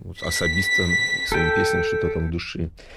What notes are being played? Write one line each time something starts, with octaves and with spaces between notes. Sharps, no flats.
B6
A4 G5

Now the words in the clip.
асабіста сваім песням что-то там душы